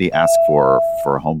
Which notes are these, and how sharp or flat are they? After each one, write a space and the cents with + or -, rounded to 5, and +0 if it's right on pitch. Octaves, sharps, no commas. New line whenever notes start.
E5 +15